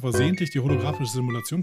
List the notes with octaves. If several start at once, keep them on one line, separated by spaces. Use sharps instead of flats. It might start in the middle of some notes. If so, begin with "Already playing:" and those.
G2 G#3 F#4 B4 G6
A#6 C#7
G2 F#4 C5 D#7
A5
D6 B6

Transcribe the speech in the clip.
versehentlich die holographische Simulation